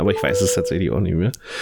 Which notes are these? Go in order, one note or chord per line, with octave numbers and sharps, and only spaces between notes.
A4
A5
B4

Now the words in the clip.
aber ich weiß es tatsächlich auch nicht mehr.